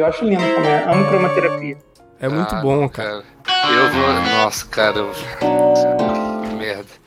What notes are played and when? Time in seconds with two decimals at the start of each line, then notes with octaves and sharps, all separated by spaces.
0.39 E4 C5 E5 A#5
0.63 D5 G5
0.92 D3 C#5 D5 C#7
3.49 F#4
3.64 D3
3.93 F2
4.25 B3
4.79 A#4 C#5
5.41 B2 F#3 D4 D#4
5.99 A3 C4 F4 G4